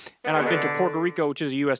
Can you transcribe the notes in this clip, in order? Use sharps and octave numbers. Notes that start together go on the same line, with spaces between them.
B3
A#2
G#3
B2
D3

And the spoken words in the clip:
and I've been to Puerto Rico, which is a U.S.